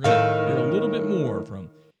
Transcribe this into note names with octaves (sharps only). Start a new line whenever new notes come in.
A2 D#3 A4 F5